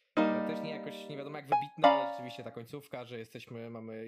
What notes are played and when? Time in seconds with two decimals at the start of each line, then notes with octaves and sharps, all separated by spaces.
0.17 G3 A#3 D#4
1.52 G#5
1.84 C#4 D5 F5 A#5 B5